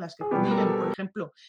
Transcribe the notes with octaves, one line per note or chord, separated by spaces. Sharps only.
G#4
B2 G3 B3 G4
A#4
A4